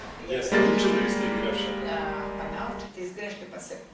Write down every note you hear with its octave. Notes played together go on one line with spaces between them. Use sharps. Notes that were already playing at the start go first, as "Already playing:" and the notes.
G3 G#3 A#3 A6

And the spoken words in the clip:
Jeste učili iz tih grešaka? A, pa naučite iz greške pa se